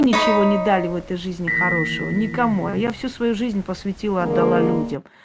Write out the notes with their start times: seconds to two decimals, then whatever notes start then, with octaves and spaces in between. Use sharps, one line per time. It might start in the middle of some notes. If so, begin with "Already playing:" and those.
0.13 D#4 C#5 B5
1.47 D#3 E3 A#3 A#6 B6
2.51 C3 G3
4.20 D3 G3 G#3 A#3